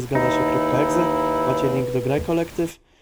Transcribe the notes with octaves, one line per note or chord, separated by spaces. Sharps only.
D#2 D#4 E4 B4